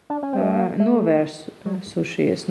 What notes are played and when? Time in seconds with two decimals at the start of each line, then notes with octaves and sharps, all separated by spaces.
0.10 D4
0.23 C#4
0.33 C4
0.42 G#3
0.49 A3
0.56 A#3
0.79 A3
1.66 F#3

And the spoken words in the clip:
novērsušies